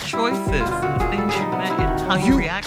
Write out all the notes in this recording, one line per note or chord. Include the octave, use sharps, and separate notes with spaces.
G3 E4
G3
G3
F4
B2
F4
A#2 F#4
A#2 G#4
G3 A4
G#4
G3
D#4
C3 B3
C3 E4
F#4
D#3
F#3
G3